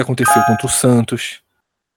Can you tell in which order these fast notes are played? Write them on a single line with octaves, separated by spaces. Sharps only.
G6 D#6 G#5 F5